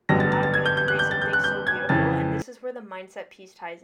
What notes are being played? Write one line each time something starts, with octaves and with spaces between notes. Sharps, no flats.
A1 G2 D3 F#3 B3 A#6
A6
A6
A6
G#6
G6
G6
F#6
G6
A6
G6
F#6
G6
G#6
F2 C#3 E3 A6